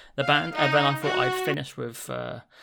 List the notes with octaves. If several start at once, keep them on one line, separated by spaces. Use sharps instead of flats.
F5
D#4
F#4